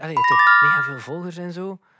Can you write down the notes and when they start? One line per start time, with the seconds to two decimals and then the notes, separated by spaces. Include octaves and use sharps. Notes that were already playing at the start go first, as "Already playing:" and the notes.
0.17 B5
0.24 A#6
0.32 D6
0.39 A6
0.47 F6